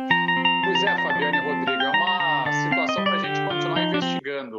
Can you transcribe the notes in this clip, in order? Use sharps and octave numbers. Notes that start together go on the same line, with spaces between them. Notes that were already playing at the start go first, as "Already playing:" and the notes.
Already playing: C4
F3 A#5
A#5
C4
A#5
F3 A5
A#5
C4 A5
A#5
A5
F3
A#5
A5
C4
C4 F5
G5
G3 A#5
A#5
D3 A#5
D3 A5
C4 F5
D#5
G3
D5
D3 G4
D3 F4
F3 D#4
D4
C4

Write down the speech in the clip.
Pois é, Fabiano e Rodrigo, é uma situação para a gente continuar investigando.